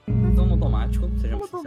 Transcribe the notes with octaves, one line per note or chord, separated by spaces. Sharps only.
A#1 F#2 A#2 G#3